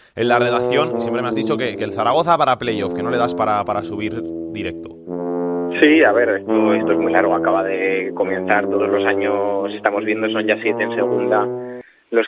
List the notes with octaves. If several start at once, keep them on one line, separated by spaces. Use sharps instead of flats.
B2
A#2
A2
G2
F2
E2
F2
G2
A2
E2
F2
F#2
G2
G#2
A2
A#2
B2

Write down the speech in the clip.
en la redacción y siempre me has dicho que, que, el Zaragoza para playoff, que no le das para, para subir directo. Sí, a ver, esto, esto es muy largo, acaba de comenzar, todos los años estamos viendo, son ya siete en segunda los